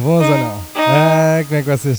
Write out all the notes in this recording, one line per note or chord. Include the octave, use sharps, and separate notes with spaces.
D#4
D#4